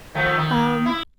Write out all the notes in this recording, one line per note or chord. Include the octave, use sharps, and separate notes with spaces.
D#3 F3 A3
D#3
E4